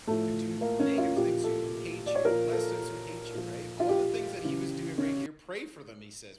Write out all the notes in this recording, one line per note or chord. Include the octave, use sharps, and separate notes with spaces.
A2 F3 A3
A#3
C#4
F4
A#2 F3 G4
A4
D5
C#5
A#2 F3 A#4
A4
A#2 F3
F4
G4
C#3 E3
C#4